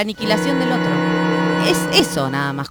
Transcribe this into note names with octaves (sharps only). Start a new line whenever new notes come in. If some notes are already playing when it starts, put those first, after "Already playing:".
D#3 F3 C#4 A#4 B4 F#6